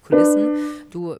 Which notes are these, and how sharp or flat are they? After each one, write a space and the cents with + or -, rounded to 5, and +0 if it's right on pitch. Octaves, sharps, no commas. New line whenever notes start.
D4 +20 B4 +20